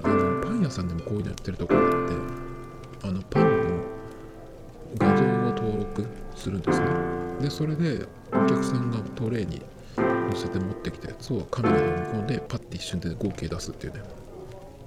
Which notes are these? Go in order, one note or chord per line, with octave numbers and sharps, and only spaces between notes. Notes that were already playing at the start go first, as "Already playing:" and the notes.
C3 A3 D4
C3 F3 A3 D4 F4
A2 A3 C4 G4
D3 G3 F4
F2 D3 F3
C3 G3 C4 A4
A2 F3 C4 G4
D3 A3 F4 A4